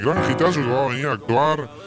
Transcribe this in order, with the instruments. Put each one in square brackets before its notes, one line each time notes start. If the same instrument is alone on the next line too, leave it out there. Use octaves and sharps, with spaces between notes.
[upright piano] G#1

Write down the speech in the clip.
Gran hitazo que va a venir a actuar.